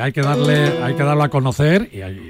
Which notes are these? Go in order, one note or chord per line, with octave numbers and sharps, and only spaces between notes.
G#3
B3
B3
F4
E3